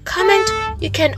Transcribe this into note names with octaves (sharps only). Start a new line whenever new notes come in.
A4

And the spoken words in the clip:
comment, you can